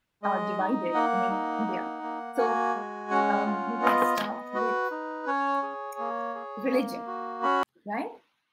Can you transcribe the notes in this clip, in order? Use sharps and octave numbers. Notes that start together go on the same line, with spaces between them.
G#3 D#5
D#4
A#3 F#5
D#4
A#3
A#3
F#4 G#5
G#3
C#4 F#5
F4
B3 D#5
B3
F#4 B4
D#4
C#4 C#5
G#4
A#3
G#4
A#3
F#4
C#4 B5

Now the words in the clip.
are divided in India. So um, maybe I start with religion, right?